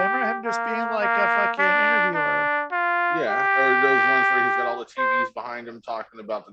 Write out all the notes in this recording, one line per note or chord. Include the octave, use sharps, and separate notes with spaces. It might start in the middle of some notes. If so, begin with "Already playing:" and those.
Already playing: G4
A#3
A#3
D4
D4
F4
G4
C5